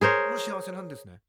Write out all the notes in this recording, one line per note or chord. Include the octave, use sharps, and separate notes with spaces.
G#4 A#4 C5 C#5